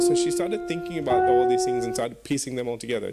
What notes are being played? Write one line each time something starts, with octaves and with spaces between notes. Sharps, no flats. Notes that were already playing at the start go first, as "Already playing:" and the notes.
Already playing: F4
F#4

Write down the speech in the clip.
So she started thinking about all these things and started piecing them all together.